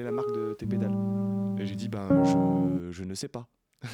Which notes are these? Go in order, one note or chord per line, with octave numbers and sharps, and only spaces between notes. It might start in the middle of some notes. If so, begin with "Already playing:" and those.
G#4
A2 G3
C3 D#3 E3 F#3 C#4